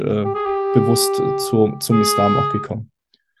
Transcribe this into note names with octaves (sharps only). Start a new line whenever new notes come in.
G4
G#4
G4
G#4